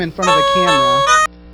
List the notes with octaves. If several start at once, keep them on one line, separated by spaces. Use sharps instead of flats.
D#5
A4 C#5
A4 C#5
B4 D#5